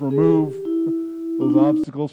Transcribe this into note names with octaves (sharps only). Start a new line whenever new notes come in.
G#4
G4
E4
D4
D#4